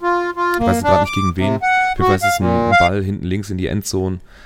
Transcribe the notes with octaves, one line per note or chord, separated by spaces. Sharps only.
F4
F4
A#3
D4
D6
C3
F#5
F#4
F5
A#2
F5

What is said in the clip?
Ich weiß es gerade nicht gegen wen. Auf jeden Fall ist es ein, ein Ball hinten links in die Endzone.